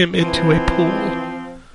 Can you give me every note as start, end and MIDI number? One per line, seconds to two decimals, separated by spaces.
0.19 1.41 52
0.19 1.57 53
0.19 1.57 60